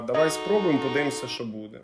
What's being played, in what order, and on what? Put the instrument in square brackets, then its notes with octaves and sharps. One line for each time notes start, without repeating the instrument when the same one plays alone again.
[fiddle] D#4 [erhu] F#4 [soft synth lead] A4 [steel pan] D#5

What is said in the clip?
Давай спробуємо, подивимося, що буде.